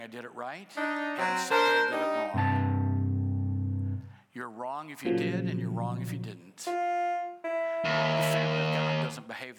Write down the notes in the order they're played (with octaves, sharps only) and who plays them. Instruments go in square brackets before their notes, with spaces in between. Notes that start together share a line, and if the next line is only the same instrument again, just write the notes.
[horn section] D4 D#4
F#3 C4
D4 A#4 C5
G3 D4 D#4
[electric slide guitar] G2 C3 A5
[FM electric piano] A#2 C#3 F3 F#3
[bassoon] F4
E4
[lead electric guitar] D#2